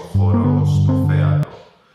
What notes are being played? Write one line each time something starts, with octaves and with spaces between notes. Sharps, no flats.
G2
A#3
D3 B3
G2
C4
D3